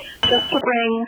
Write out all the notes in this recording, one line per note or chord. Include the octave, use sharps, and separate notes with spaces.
F#7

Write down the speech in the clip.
just to bring